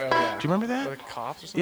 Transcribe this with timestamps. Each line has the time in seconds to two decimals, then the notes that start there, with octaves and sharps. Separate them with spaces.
0.11 E4